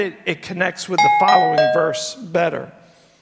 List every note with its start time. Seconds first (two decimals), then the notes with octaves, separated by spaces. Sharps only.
0.98 G#5
1.28 F#5
1.58 D#5